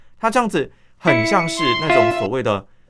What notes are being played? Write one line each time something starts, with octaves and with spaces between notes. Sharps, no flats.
E4 C#7
C6
F4 E5